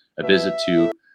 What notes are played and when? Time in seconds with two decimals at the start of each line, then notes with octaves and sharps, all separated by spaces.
0.23 B2 E5
0.76 A2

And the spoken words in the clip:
a visit to